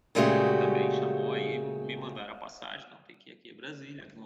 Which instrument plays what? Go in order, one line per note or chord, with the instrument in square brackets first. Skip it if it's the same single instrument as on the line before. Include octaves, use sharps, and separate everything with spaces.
[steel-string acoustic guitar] A#2 C#3 G#3 A3 F#4 G4